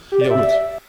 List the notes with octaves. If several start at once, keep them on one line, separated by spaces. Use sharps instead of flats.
G4
D5
E5